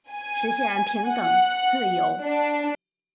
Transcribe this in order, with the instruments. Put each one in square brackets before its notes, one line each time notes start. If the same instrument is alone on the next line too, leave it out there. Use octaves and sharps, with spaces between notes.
[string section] G#5
F#5
D4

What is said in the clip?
实现平等、自由。